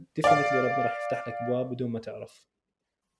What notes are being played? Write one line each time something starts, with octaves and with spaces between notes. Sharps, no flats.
D5 F5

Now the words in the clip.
ديفينتلي ربنا راح يفتح لك أبواب بدون ما تعرف.